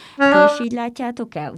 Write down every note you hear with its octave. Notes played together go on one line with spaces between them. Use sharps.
C#4
D4